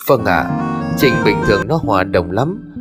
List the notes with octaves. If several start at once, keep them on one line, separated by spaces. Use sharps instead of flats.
F2 F#4
F4
D#3 A#3
F#4
F2 C#5
C5
D#3 A#3
A#4
F3 C5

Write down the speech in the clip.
Vâng ạ à, Trình bình thường nó hòa đồng lắm.